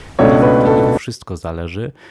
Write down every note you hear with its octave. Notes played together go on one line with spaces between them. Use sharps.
C#2 B2 A3 D4 C#5
B4
A4